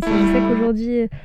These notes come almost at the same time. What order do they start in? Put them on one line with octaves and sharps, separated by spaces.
E4 A3 G3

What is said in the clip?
si je sais qu'aujourd'hui,